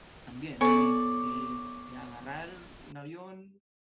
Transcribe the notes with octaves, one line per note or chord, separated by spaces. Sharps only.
B3 A4 C#5 D5 G#5